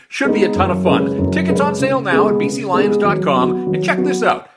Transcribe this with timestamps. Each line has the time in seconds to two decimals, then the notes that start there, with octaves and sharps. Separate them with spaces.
0.25 G#3 B3 D#4
0.56 F#2
0.86 C#3 G#3 C#4 B4
1.18 F#2
1.49 C#3 G#3 C#4 B4
1.80 C#3
2.12 G#3 B3 G#4
2.42 C#3
2.73 G#3 B3 G#4
3.04 F#3
3.35 B3 F#4
3.67 F#3
3.97 B3 F#4